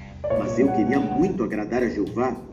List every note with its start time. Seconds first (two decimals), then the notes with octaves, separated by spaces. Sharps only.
0.24 D5
0.30 A#2 C#5
0.59 G3 B3
0.68 F#5
0.87 D3 F#5
1.07 F#5
1.16 F#3 B3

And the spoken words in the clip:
Mas eu queria muito agradar a Jeová